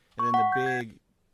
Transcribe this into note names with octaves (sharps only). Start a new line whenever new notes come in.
C#6
F#5
G6
G#6